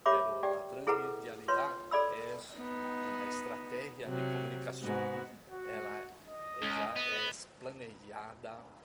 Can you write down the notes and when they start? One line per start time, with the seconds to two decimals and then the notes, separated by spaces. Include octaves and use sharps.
0.06 G4 A#4 C#5 E5 B5 D6
0.43 G4 D5 G5
0.87 E4 G#4 A4 B4 F#5 A#5
1.48 F4 B4 C#5 C6
1.91 A4 D5 B5 E6
2.57 B3 D#4
4.05 C3 F#3
4.83 G#2 B3 F#4
5.50 F#4
6.25 D#5
6.62 C#2
6.96 B3